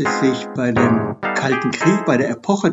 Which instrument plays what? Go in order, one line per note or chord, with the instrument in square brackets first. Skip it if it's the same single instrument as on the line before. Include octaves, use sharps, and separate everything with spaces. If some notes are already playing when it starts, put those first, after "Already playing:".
[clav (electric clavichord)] G#3 B3 C4 D#4 F4
E2 G#2 C3 G#3 G4 C#5
G3 B3 D#4 A4 F5
G4 G#4 G5
D#4 E4 G#4 A4 C5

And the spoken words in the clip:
es sich bei dem Kalten Krieg, bei der Epoche